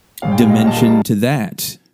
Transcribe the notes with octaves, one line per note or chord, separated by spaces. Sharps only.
A#1 F5
G5
A#2 G3 F5
D#5
A#1 F5
A5
A#2 G3 A#4